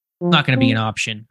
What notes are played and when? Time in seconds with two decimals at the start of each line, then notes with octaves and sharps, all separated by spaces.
0.21 F3
0.57 C4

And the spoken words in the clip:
not going to be an option.